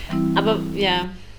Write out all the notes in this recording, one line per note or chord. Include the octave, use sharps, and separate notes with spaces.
E3 G3 C4 E4